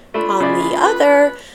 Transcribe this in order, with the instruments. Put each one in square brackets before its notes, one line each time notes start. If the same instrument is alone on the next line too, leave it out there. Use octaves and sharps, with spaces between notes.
[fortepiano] A3 [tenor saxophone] D4 [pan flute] F4 [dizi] B5
[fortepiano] C#3 D5 [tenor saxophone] G#3
[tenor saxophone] B4